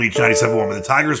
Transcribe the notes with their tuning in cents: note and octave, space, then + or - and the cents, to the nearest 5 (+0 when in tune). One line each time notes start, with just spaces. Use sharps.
A4 +0 D5 +0